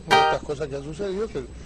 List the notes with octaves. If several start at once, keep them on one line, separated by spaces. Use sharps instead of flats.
G4 A#4 D#5 G5